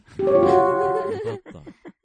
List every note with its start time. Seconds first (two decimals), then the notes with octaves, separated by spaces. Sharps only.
0.19 G4
0.27 C#5
0.35 F4
0.43 F#4